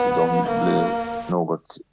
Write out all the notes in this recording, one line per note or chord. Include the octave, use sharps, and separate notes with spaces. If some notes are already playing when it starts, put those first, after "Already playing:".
Already playing: B3
A#3